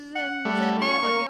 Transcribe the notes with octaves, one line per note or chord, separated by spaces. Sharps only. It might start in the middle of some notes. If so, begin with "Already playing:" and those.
F#5
G3 A3
C#4 C#6
A#3